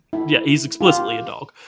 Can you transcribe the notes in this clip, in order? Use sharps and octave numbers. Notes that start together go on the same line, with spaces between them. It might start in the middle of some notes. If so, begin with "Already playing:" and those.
E4
F4 G4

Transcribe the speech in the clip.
yeah, he's explicitly a dog,